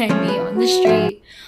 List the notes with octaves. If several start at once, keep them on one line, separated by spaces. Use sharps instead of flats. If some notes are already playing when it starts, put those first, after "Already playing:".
F3 A3 C#4
B4
F#4
G#2 F3 E5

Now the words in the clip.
I meet on the street